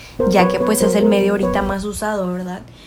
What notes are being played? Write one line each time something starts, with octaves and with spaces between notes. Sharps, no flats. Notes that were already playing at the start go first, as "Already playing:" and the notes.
B3 A#4 C5
F#3 B4 C#5
B3 B4 C#5
F#3 A#4 C5
B3 A#4 C5
F#3
B3 B4 C#5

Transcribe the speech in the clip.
ya que pues es el medio ahorita más usado, ¿verdad?